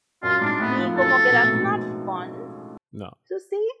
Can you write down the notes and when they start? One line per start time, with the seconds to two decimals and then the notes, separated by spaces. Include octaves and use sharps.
0.23 F#2 F4
0.41 G#2 D4
0.59 A2 B3
0.79 F3
0.97 F#2 A4
1.29 B2
1.41 A2
1.53 G#2